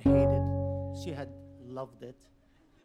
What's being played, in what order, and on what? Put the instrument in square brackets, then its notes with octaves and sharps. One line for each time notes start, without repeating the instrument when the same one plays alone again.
[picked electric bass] F#1 [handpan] C#4